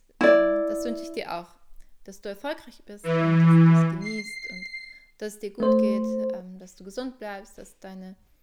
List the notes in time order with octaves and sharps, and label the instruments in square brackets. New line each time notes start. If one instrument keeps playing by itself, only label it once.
[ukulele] E4 D5
[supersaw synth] E3
C7
[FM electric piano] A3 C5